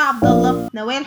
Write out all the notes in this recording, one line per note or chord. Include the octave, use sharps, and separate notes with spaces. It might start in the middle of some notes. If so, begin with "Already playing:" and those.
A#1 A#2 F3 D5 F5